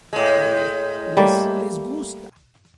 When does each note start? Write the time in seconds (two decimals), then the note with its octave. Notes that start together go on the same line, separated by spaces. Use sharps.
0.13 A2 G#3
1.17 G3 A3 A#3